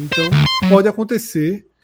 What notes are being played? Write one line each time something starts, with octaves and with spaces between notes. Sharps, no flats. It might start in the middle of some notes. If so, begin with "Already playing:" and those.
C5
D2
C6
F#3